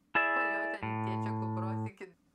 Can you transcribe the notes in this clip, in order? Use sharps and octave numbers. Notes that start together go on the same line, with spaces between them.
E4 G#4 D5 E5
A2